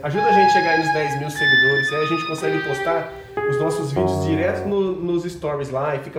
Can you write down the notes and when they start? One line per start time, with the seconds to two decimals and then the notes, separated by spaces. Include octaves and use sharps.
0.16 G#5
1.37 A6
1.90 D#6
2.41 G4
3.37 G#4
3.96 F#2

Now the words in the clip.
Ajuda a gente a chegar aí nos 10 mil seguidores. Aí a gente consegue postar os nossos vídeos direto no- nos stories lá e fica